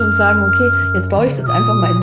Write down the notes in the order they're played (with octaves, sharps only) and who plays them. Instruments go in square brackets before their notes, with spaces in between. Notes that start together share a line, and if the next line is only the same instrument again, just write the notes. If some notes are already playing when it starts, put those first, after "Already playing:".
Already playing: [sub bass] F#2 [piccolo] F6
[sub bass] D#3
C#3
C3
[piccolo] F6
[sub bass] A#2 [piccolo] D#6